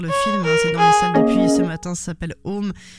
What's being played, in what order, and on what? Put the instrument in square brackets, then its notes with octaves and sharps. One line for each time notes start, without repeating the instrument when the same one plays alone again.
[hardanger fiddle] C#5
A#4
G#4
[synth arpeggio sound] A#3 C#4 G#4 D#5